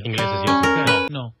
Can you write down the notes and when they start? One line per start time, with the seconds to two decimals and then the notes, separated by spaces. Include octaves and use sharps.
0.18 G3
0.47 C#4
0.63 A#4
0.87 B4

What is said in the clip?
Ingleses sí o sí. Claro, no, no.